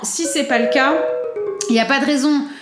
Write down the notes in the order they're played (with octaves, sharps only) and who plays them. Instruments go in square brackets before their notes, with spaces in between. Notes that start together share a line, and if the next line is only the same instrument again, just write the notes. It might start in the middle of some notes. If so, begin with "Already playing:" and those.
[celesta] C#5
C#5
B4 D#5
B4 D#5
C#5 E5
C#5
B4 D#5
B4
A#4
G#4
G4
G#4